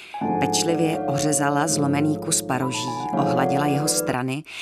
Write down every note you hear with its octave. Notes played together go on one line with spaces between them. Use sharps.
G#5
G#1 G#2 F3 A3 D4 F#5 A5
D5 F#5
C#5 F5
G#1 G#2 F3 A3
B5
A5
G#5
F#5
G#1 G#2 F3 A3 C#5 F5
D5 F#5
B4 D5
B4 D5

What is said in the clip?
Pečlivě ořezala zlomený kus paroží, ohladila jeho strany